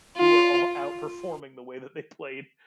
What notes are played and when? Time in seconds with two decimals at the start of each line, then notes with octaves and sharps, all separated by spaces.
0.17 F4